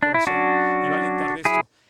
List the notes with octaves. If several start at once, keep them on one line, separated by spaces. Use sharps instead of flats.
D4
E4
F#3 C#4 D4 F#4
F#3 E4 G#4